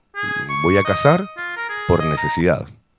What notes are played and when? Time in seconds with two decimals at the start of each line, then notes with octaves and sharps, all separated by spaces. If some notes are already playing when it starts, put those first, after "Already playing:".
0.16 G#4
0.49 C#6
0.85 D#5
1.37 F4
1.57 A#4
1.69 G#4
2.00 D#5
2.17 A#5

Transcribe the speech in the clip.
voy a cazar por necesidad.